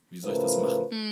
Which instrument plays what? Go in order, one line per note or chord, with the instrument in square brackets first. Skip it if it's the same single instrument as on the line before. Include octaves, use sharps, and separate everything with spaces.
[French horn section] A2 C#3 F3 A#4 B4